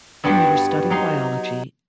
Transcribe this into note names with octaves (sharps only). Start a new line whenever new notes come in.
G2 G3 B3 F#4 A5 C6
F#3 D#4 C6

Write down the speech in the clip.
and you were studying biology.